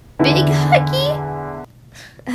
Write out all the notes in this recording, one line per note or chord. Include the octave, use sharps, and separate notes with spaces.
E2 D3 E4 B4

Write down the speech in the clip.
Big huggy?